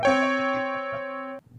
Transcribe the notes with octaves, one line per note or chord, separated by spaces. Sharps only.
C4 C#5 G5